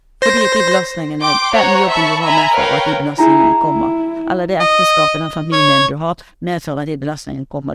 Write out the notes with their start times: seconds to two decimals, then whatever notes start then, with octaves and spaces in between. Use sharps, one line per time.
0.22 C5 A#6
1.20 G5 C6 D6
1.54 C5 C#5 F#5 A#5
1.91 E5 A5 B5 C#6
2.23 E5 G#5 A#5 B5
2.56 A#4 B4 C#5 F5 G5
3.18 E4 G#4 A#5
3.55 E4
4.60 D#5
5.52 C#5